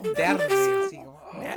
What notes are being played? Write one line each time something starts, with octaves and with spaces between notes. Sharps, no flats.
A4
D5
D4
D5
G4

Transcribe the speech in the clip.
aire arde, así como...